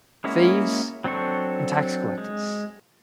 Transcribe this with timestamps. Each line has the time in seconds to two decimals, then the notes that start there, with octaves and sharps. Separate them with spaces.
0.24 G#3 A#3 C#4 E4 F#4
1.04 F#3 C4 D4 A4 C#6
2.18 G#3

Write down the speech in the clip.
thieves, and tax collectors.